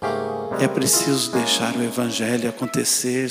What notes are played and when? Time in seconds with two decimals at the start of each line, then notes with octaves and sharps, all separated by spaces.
0.02 G#2 C#3 A3 A#3 G4 G#4 F5
0.51 C3 G3 G#3
0.93 E4 F4 D#5
1.33 G#3 A#3 C#4 G#4
2.62 E5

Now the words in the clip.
é preciso deixar o evangelho acontecer.